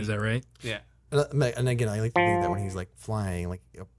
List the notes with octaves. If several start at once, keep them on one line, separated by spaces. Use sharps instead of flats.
F3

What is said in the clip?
Is that right? Yeah, And, uh, and again, I like to think that when he's like flying, like of